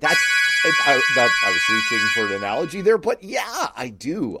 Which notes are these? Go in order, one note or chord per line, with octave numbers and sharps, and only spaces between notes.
C#6 F#6 G#6 B6 D7 D#7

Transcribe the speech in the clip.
That's it, I, I was reaching for an analogy there, but yeah, I do.